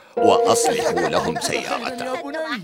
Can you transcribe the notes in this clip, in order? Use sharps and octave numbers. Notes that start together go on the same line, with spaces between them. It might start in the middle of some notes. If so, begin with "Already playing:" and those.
A#4 B4 F5